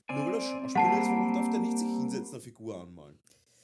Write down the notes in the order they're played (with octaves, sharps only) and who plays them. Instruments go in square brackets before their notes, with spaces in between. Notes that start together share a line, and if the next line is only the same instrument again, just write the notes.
[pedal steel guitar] C4 D5 G#5
[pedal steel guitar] G3 A#3 C4 [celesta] F#5 A5 C7